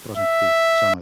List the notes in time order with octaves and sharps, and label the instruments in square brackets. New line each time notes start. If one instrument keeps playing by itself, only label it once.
[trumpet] E5